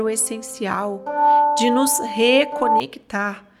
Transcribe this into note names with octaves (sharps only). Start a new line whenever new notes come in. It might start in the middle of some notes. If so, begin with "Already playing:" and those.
Already playing: C4
D4
D4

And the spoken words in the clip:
o essencial, de nos reconectar,